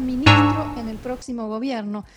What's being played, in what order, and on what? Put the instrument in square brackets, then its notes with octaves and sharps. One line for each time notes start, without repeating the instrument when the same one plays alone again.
[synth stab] G#2 D4 G#5 A#5 C#6 E6